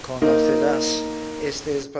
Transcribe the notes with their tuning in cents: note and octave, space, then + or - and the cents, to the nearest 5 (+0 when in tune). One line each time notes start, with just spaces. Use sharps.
A#3 +0 D#4 +0